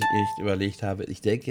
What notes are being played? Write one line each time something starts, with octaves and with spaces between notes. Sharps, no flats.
A5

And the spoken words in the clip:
ich echt überlegt habe, ich denke,